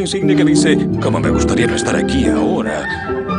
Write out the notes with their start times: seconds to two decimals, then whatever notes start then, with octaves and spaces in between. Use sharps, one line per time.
0.22 D#3 D4
0.55 F#3 A3
0.89 A2
1.23 F3 G#3 B3 D#4
1.57 A#2
1.91 G3 C4
2.24 A3 D#4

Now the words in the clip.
insignia que dice, ¿cómo me gustaría no estar aquí ahora?